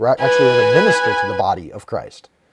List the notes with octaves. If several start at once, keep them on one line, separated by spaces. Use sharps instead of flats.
B4 G#5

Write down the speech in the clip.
We're actually there to minister to the body of Christ.